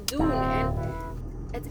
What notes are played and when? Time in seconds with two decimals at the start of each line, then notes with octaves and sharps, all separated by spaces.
0.19 D1 G2 C4
0.74 E4 B4